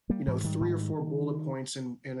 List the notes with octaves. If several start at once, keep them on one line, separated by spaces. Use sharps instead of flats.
G3 A#3
G#2 E3 G#3
D#3 G3
G#2